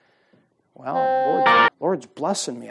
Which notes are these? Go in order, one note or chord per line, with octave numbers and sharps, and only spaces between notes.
C4
A#4 D5